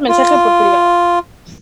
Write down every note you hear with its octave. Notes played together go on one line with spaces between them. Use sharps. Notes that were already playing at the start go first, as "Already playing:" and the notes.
F4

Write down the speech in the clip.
mensaje por privado.